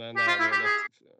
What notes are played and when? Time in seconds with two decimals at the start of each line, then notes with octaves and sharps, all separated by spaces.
0.16 G4
0.27 F4
0.40 E4
0.52 G4
0.65 G#4